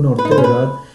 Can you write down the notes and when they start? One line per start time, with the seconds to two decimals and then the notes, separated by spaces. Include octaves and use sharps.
0.19 B4
0.25 D#4
0.31 C5
0.38 C#4
0.44 B4